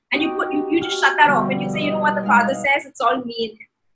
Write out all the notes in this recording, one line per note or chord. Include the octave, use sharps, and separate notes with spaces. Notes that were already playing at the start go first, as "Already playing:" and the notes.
C4 D#4 F#4 G4
F#4 G#5 F6
B2 D3 F3 G3 C4
E4 D#5
G#3 D#4 F5 F#5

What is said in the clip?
And you put you, you just shut that off and you say, you know what, the Father says, it's all me and him.